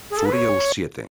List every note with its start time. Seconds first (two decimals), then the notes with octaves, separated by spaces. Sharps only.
0.11 G#4
0.17 A4
0.25 B4
0.33 C#5